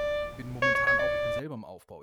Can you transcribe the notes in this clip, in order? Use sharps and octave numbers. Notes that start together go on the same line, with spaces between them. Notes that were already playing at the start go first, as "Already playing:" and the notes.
Already playing: D5
C#5
C#5
C#5
D5